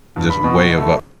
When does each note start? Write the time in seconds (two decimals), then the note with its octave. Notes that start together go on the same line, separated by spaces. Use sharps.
0.16 G2
0.30 B5
0.44 B2
0.56 F#4
0.78 A3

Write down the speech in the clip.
this way of uh,